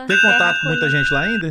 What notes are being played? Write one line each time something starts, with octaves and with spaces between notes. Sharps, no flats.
F#6 G6 E7 F7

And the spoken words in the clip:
Uhum. Tem terra contato com muita gente lá ainda?